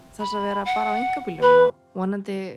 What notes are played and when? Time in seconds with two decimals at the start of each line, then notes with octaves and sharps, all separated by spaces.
0.20 B5
0.65 F#5
1.42 B4 B5